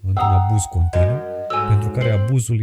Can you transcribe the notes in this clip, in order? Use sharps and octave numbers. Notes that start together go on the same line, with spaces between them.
F#5 G5 A#5 D#6 E6
F#2 D#5
G#2 F#3 A4 G#5 E6
C4 C7 F#7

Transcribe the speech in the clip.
într-un abuz continuu, pentru care abuzul